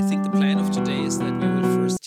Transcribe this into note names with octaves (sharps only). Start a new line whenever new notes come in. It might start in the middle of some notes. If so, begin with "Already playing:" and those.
Already playing: G3
D4
G3
E2
B2
E4
B2
F#3
B2